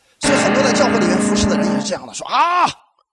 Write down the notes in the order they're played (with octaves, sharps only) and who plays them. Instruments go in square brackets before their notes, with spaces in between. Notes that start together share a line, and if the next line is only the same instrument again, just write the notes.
[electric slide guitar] G#3 A#3 C4 D4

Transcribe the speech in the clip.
所以很多在教会里面服侍的人也是这样的，说啊，